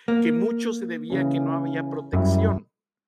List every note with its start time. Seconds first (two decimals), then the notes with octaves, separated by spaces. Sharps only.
0.08 A#3
1.10 C#3 E3 C#4
2.13 F#2 F#3 G3 E4